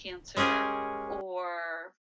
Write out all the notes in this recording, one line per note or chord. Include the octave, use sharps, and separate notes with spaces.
G#3 C#4 G4 G#4 A#4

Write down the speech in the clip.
cancer or